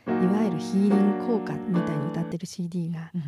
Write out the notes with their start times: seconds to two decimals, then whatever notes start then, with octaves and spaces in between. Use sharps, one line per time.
0.06 A#2 F#3 A#3 D#4 F#4
0.90 F#3 A#3 D4 F#4
1.74 E3 A3 D4